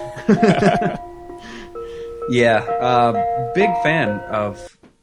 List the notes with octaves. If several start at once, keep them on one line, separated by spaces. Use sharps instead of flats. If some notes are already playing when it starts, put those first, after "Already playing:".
Already playing: F4 D#5 G#5
F4 F5
G#5
F5
F4
F4
A#4
A#4
A#4 F5
A#4 F5
F4 F5 A#5
C5